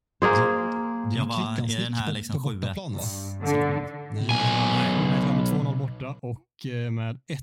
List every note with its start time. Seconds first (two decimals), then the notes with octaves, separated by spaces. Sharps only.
0.22 A#3 G#4 C5
2.92 G2
3.44 D3
4.31 B1 G#5